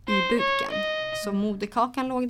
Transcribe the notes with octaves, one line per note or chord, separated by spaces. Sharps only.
C5
C#5
D#5